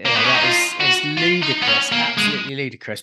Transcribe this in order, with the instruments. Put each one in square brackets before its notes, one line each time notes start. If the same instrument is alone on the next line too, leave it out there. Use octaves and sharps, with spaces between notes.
[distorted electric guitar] A#3
B3
C#4
D#4
F4
F#4
F4
D#4
B3
C#4
A#3
G#3